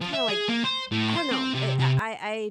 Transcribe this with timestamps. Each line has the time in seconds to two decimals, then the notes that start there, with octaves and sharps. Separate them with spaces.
0.01 F3
0.14 E5
0.29 G#4
0.48 A#3
0.64 C5
0.92 A2
1.15 C5
1.31 C4
1.54 C3
1.79 C3